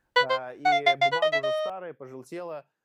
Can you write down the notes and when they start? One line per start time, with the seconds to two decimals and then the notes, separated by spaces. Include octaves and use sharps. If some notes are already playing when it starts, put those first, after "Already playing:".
0.16 B4
0.30 C5
0.65 F#5
0.73 F5
0.86 F5
1.01 F5
1.12 B4
1.22 D#5
1.33 E5
1.44 D#5